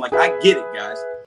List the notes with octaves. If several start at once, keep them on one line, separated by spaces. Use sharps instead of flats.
G#4 B4 E5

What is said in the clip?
Like I get it, guys.